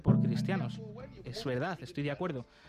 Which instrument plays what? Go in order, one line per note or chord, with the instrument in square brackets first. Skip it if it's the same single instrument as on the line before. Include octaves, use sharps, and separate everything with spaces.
[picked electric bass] B2 D#3 G3 A3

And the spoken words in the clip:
por cristianos. Es verdad, estoy de acuerdo.